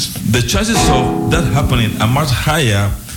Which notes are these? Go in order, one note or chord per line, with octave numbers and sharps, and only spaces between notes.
C2 E3 A#3 G#4 F#5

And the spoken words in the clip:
the chances of that happening are much higher